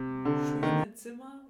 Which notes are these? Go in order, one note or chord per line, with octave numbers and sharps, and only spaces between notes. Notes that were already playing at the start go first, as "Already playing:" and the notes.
Already playing: C3
D3
D#3